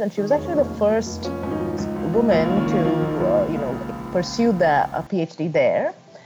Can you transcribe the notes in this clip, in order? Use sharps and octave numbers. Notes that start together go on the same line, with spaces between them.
D#3 G#4
F1 C#5
C#4
F1 A#3
F1
F1
F1
A#3
F3 C#4
G#1 C#4
D#4
F3
C#2
C#2
C#2
A#1 A#3
D#3 A#3
C#4
D#3
A#3
F3 A#3
A#1
A#1
C#2
C#3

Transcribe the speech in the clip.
and she was actually the first woman to, uh, you know, pursue the a PhD there.